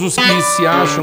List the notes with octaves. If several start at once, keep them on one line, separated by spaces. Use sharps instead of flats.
B3
D5
C#3
D3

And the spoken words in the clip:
os que se acham